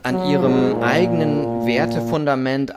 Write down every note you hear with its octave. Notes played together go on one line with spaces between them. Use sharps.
F#3
G#2
A#2
A#2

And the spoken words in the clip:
an ihrem eigenen Wertefundament